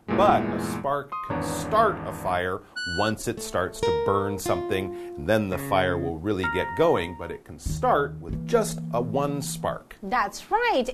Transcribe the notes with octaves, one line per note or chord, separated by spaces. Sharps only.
E2 G2 A#2 E3 G#3
C6 D#6
G#1 E2 B3 D4 C#5 A#5
F#6
A3
A#4
F4
C#3
A#5 F6
D#2 D#3
E3 A#3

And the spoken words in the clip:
but a spark can start a fire once it starts to burn something, and then the fire will really get going, but it can start with just a one spark. That's right.